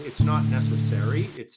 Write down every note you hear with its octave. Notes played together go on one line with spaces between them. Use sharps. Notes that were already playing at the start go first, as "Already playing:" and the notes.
A2 D3 A3